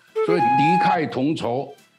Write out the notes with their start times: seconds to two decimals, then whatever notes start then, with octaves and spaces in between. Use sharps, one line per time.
0.16 A4
0.27 G#4
0.38 G#5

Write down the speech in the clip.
所以敌忾同仇，